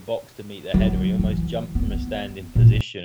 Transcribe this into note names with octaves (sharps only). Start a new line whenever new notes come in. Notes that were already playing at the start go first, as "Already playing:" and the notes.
F#3
E3
B3
A#2